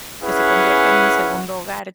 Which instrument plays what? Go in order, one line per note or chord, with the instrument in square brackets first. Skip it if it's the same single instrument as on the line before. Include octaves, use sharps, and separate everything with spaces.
[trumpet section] C#4 E4 G#4 B4 F#5